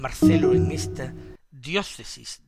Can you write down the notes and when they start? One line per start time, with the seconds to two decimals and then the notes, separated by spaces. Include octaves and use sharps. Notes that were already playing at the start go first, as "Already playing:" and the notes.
0.22 G#2 F#3 D#4
0.33 E4
0.43 F#4
0.53 F#2 E3